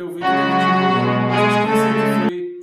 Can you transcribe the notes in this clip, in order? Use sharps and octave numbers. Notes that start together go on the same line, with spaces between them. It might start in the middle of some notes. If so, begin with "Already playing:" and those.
C#3 F#3 G#3 F#4
B2 G#3
G#3 G#4
C#3 G#3 A3 A4